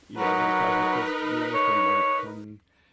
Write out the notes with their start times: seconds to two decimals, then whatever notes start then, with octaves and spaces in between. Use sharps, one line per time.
0.18 F#3 D#4 A#4 B4
1.54 C#5